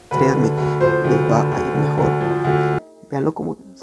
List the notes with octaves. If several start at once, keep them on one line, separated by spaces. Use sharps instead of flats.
D2 B4
D3
D2
F3 C5
D2
D3
D2
D3
D2
F3
D2